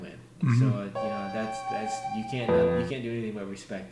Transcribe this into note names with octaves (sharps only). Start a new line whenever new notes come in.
C#5 G5
F2 B4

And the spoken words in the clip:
win. Mhm. So uh, you know that's that's you can't not, you can't do anything but respect